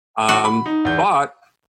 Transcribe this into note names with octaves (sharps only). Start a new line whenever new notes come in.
F#4
B5
D#4
E2 G6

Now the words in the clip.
Um, but